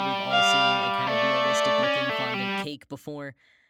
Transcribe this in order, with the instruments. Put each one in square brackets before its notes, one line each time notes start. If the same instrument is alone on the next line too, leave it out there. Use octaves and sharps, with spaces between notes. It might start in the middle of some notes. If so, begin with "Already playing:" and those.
Already playing: [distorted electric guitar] G3
[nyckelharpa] F5
[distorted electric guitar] A3 [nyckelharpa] D5
[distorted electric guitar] C#4
A3
G3